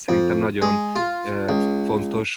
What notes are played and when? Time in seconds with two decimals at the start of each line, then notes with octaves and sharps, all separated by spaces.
0.09 F2
0.62 G#3
0.96 F4
1.49 C#2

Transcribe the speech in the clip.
szerintem nagyon uh, fontos,